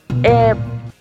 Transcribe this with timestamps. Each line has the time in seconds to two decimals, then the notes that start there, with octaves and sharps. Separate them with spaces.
0.10 B2
0.27 A#2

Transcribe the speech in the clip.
eh,